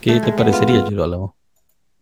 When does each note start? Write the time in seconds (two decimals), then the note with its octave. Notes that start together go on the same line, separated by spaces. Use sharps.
0.08 A3
0.23 G#3
0.38 B3
0.52 F4
0.68 F4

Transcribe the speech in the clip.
¿qué, te parecería, Girolamo?